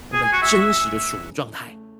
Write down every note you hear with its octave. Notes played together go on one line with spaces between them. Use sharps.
G#4
G#5
F#4
E5